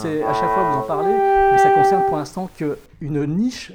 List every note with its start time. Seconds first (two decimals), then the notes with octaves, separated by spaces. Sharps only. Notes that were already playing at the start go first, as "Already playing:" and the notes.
0.19 A2
0.92 G4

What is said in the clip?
c'est à chaque fois vous en parlez, mais ça concerne pour l'instant que une niche